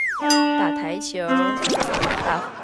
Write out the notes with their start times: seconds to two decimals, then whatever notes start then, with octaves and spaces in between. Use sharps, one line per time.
0.21 D4
1.28 C4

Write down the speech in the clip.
打台球，打